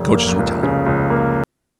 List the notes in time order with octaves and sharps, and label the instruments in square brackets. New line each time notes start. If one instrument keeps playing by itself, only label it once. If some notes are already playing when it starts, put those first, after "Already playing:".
Already playing: [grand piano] F1
A#3
C#2
C#3
C#2
A#3